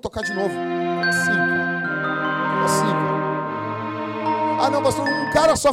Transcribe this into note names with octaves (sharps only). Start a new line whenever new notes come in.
F3 C4 F4 A6
G6
D#3 G3 C4 D#4 F6
D#6
C6
A#5
C6
A#5
A2 A3 D#4
A#5
D3 A3 C4 A6
A6